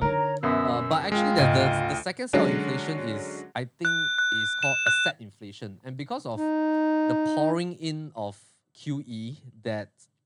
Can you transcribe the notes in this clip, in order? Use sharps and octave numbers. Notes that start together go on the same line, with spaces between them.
D3 D#4 A#4 C#5 A#5
F#2 B2 E5 D#6 E6
E6
G#3 F4 G5 F6
D2 G#2 C#3 D#5
D3 F#3 G#3 C#4 D4
F#6
F#6
E7
F#6
D#4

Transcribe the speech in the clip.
right? Uh, but actually, there's the the second side of inflation is I think is called asset inflation, and because of the pouring in of QE that